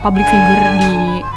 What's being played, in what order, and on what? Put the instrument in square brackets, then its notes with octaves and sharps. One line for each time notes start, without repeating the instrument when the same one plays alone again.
[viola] D3 G#5